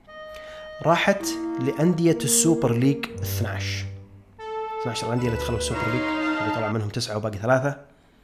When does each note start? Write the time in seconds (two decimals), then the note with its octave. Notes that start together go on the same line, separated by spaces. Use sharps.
0.08 D#5
1.20 A#3 E4
2.09 A#3
3.09 G2
4.38 A4
5.15 D2 B4 E7
5.71 D#4 C#5 F5 A#5 C6
6.17 D#5 A5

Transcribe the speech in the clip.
راحت لأندية ال Super League 12 12 الأندية اللي دخلوا ال Super League اللي طلع منهم تسعة وباقي ثلاثة